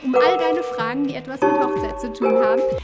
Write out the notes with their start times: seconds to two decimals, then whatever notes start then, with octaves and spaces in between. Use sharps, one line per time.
0.14 A#4 B4 F#5 D6
1.42 D#4 G4 C#5 A5 C#6
2.22 G4 A#4 C5 G#5